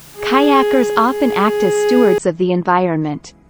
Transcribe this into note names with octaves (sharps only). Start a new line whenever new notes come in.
G#4
G#4